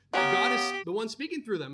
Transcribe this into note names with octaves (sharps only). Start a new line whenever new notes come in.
A#3 B3 C#4 G4 F#5